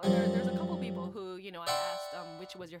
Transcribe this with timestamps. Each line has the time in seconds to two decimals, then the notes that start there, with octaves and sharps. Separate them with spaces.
0.03 F#2 F3 G3
1.67 D5 E5 F#5 G5 B5 C6